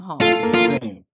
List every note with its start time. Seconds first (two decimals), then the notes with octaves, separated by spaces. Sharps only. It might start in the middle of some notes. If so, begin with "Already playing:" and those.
0.21 A3 F4 A4
0.43 A#3 A#4
0.54 F4